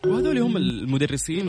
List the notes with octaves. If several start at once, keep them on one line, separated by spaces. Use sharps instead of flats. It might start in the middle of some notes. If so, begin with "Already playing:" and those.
D#3 F#4
F#3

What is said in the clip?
وهذول هم المدرسين